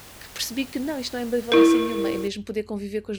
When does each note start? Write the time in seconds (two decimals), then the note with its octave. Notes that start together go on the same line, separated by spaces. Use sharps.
1.52 E4 A#4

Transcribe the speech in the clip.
que percebi que não, isto não é ambivalência nenhuma, é mesmo poder conviver com as